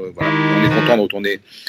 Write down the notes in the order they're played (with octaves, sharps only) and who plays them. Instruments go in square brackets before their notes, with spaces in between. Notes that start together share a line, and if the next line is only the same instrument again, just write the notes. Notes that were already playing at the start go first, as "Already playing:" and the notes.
[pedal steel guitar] D#3 [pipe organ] G#3 E4 G4
[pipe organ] F3 F#4 B4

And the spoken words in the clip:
euh, voilà. On est content de retourner